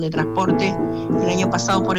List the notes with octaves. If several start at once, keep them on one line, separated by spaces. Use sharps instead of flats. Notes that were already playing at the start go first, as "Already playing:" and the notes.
A2
E3 A3
A2
E3 A3
A#2
A3 E4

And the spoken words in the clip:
de Transporte, el año pasado por